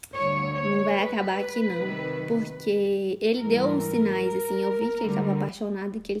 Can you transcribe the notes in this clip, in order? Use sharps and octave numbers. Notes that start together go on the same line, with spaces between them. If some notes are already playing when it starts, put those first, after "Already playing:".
D2 D3 G3 A#3 C#5
C#5
B4
C3 D#3 F#3
G#2 E3 G3 A#4
D2 D3 G3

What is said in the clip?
Não vai acabar aqui não. Porque ele deu uns sinais, assim, eu vi que ele tava apaixonado e que ele